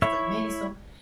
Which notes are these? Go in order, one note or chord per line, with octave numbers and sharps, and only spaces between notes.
E4 C#5 E5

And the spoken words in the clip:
estoy menso.